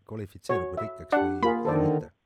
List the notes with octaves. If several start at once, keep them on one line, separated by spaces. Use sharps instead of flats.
F#4 C#5
E5
D4 G4 F#5
A#3 F4 G#4 B5
D3 D#3 A4 C5 D5